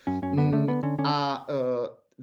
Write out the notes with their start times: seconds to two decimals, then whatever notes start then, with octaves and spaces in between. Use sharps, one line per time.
0.07 F#2 C#4
0.22 F#2 C#4
0.37 D3 B3
0.53 D3 A3
0.68 D3 B3
0.83 D3 C#4
0.98 D3 C#4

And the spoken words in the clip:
Mm, a uh,